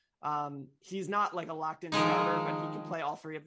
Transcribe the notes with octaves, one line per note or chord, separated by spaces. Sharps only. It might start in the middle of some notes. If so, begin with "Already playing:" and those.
D#3 F3 G#3 D#4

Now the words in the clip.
Um, he's not like a locked in starter, but he can play all three of